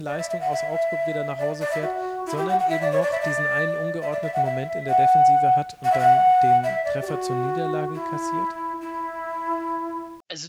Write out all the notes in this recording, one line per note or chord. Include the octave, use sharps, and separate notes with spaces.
D5
E5
E5
F#5
E5
D5
D5
E5
F#4
E4
G4
F#5
F#5
E5
D5
C#5
D5
E5
D5
E5
D5
E5
F#5
E5
F#5
F#5
E5
F#5
E5
D5
G4
F#4
E4
E4